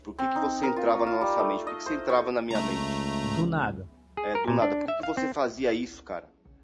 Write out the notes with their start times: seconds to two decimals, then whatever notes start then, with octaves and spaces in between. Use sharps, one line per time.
0.19 C4
0.36 D#4
0.63 A#4
0.76 F4
0.89 C#6
1.07 F5
1.21 G3
1.39 A3
1.67 D#5
1.86 C5
2.09 C#6
2.51 C#2 A3 A#5
4.17 G#4
4.35 A#4
4.48 A#2
4.62 D4
4.88 E5
5.03 F5
5.17 C4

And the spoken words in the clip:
Por que que você entrava na nossa mente? Por que que você entrava na minha mente?" Do nada. É, do nada. Por que que você fazia isso, cara?